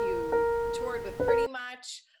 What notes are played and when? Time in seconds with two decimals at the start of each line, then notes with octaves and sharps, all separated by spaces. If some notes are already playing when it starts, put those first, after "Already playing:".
Already playing: A#4
0.32 A#4
1.20 B4
1.28 A#4